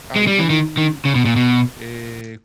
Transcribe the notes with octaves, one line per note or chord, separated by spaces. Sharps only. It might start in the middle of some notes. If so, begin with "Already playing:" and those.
G#3
G3
E3
D#3
D#3
C#3
B2
A#2
B2